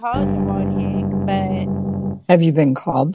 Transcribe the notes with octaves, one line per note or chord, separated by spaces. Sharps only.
F#1 G2